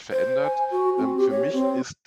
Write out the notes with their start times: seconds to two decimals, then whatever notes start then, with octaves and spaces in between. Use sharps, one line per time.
0.12 C5
0.43 G#5
0.71 F#4
0.98 C4
1.17 G4
1.31 C#5
1.53 C4